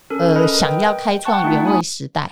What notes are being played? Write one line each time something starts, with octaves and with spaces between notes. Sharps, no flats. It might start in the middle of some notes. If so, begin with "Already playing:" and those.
C#4 A4 A#4
A#4 B4 D#5 B5 D#6
G5
F#5 G5 A5 C#6 F#6
A3 D4 D#4 F4
G#5 B5 D#6